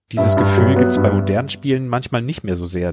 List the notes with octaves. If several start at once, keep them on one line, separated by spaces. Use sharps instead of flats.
G2 E5
G2
F#3
B3
G2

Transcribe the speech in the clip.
Dieses Gefühl gibt's bei modernen Spielen manchmal nicht mehr so sehr.